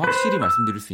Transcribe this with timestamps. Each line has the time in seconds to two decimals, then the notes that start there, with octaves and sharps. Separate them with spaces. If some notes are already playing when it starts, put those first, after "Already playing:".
0.04 B4 C5
0.42 E6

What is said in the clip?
확실히 말씀드릴 수